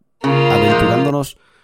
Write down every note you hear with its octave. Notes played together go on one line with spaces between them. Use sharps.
C#3 A#3 F4
A#2 F3 G#3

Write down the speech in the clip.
aventurándonos,